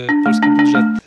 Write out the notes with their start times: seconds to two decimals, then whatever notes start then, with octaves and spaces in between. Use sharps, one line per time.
0.09 D4
0.26 A3
0.42 D4
0.59 D4
0.75 A3